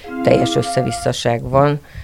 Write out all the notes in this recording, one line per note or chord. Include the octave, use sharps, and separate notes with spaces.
C4 E4 G#4 F5
D6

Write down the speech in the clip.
teljes összevisszaság van,